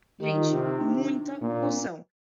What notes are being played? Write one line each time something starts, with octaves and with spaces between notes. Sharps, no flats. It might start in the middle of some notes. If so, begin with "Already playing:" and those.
D#3 G4
D#4
F4
C3 D#4
D#4
D4
A#2 A#3
D4
C4